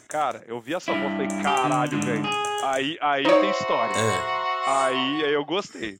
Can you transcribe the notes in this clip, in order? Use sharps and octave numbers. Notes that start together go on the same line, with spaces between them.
G2 E4
G4
D3
G#2 D3
G#4
D#4 F#4 C5 C#5 E5 A#5 C6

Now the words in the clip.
Cara, eu vi essa foto e falei, caralho, velho. Aí, aí tem história. É. Aí, aí eu gostei.